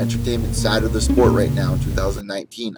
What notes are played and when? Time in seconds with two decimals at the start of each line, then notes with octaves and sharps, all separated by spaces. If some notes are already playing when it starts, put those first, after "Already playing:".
Already playing: A#2 A#3
0.13 F1
0.36 F1
0.58 A#2
0.80 C2
1.02 C2
1.09 C#4
1.18 C4
1.24 D#2 A#2 A#3
1.46 C#3
1.68 F1
1.91 A#1